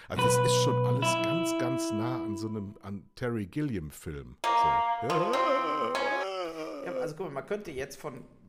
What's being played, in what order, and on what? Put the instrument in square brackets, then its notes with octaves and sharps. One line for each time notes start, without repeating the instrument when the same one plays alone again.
[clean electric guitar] B1 B4
E4
[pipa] A#3
F3
C4
C#4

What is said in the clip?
Also es ist schon alles ganz, ganz nah an so einem, an Terry Gilliam Film. So. Ja, also guck mal, man könnte jetzt von